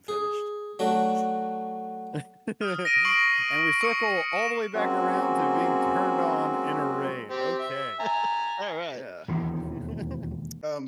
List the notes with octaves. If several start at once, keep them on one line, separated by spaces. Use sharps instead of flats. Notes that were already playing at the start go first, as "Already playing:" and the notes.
G#4
F#3 A3 D4 F#4
D#6 F6
A#6 D7 D#7
C#6 C7 D7 F#7
C#6 D#6 C#7
E7
F#3 G#3 A#3 C4 C#4 F#4
C4 G4
E5
G#5 A#5
E1 D#2 D#3 E3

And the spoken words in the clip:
finished. and we circle all the way back around to being turned on in a raid. Okay. All right. Yeah. Um,